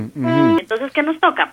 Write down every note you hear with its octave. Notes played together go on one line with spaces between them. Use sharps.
E4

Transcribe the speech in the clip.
Entonces, ¿qué nos toca?